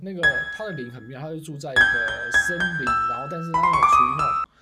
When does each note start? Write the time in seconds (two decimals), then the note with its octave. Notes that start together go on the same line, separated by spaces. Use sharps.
0.23 G#6
1.76 G#6
1.81 G6
2.08 G6
2.34 G#6
2.60 G6
2.87 E6
3.54 B5
3.63 C6
3.73 C#6
3.83 D6
3.93 D#6
4.19 E6